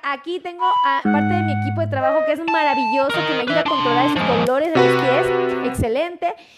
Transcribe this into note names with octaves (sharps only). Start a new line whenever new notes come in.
B5
G#2 F#5
D#5
A5
A#4 D#5
B4 E5
D4 C6
F3 G#3
C3 F#4 B4